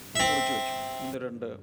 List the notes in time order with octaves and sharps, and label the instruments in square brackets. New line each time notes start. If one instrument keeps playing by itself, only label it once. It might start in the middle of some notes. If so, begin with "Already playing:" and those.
[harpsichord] C4 E5